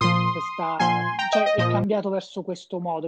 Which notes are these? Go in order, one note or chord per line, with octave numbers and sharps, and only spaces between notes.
A#2 F3 C6 D#6
A#2 F3 G#5 C6
G5 A#5
D#5 G5
D#5
A#2 F3 D#5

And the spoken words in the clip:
questa... cioè è cambiato verso questo modo?